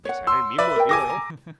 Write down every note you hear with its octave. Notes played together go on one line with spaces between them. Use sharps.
C#5 F#5
C6 E6
B4 D5 E5
A#4 G5
G4 G#4 G#5 A5 D6 A#6
A#5